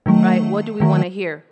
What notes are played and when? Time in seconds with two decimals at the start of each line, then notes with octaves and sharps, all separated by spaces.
0.06 D#3 F#3 A3
0.80 D#3 F#3 A3